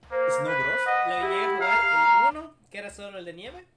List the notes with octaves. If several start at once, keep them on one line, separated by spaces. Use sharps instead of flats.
A#3 C5
B4
D#5 F#5
E4 G4
F5 A#5